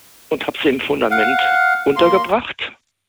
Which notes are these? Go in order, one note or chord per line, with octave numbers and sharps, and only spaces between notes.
F5 F#5
A#3 C6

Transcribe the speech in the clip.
und habe sie im Fundament untergebracht,